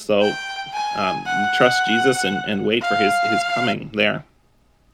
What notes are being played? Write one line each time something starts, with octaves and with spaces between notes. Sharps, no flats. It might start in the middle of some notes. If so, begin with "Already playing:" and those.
G5
G#5
F#5
F5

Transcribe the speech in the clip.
So um, trust Jesus and, and wait for his his coming there.